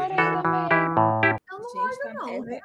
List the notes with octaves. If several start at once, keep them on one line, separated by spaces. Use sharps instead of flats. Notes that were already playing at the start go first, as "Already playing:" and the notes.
E3 F#4 A4
E3
E3 E4 G4
A2
E4 G4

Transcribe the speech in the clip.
reparei também. Eu não Gente, tá não, é- real.